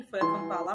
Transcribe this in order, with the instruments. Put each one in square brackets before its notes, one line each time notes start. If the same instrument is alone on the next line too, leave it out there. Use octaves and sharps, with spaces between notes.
[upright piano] E3 C6